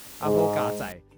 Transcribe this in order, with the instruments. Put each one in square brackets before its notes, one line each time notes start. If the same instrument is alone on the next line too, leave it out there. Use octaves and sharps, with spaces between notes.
[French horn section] G#2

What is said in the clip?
啊，好加在。